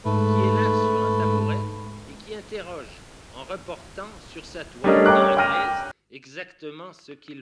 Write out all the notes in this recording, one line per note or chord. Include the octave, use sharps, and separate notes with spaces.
G#2 A3 B4
G3 A3 C#4 D4 A#4 D#5
C#5 G5 A#5 D6 F#6
G5 D6 F6 A#6 D#7